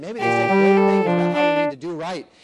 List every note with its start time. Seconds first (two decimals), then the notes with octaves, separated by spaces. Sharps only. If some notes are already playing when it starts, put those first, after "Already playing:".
0.20 A#2 G4
0.49 G3
0.77 A4
1.05 F3 D4
1.33 D4